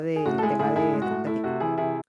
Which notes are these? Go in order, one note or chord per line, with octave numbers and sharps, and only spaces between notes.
G#4
A2 F#4
A4
G#3 E4 G#4
A2 E4 G#4
A2 E4 G#4
G#3
F#4
A2
A3 E4
C3 F#4
E3 E4 G#4
C3 E4 G#4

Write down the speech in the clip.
del tema de energético.